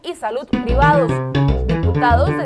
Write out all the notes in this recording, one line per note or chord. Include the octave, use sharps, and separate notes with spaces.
B3
A#1
D#3
E3
C3
C#3
B1
E3
F2
D3
E2
D3